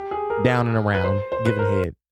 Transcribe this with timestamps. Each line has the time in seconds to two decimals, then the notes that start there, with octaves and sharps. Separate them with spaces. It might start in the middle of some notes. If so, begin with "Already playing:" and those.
Already playing: G4
0.11 G#4
0.30 A#4
0.94 B4
1.04 C5
1.32 C5
1.46 B4
1.59 A#4